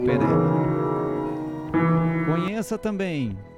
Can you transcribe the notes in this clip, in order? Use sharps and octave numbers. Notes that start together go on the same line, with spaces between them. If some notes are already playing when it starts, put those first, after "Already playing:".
Already playing: B2
C#3
E3
D#3
E3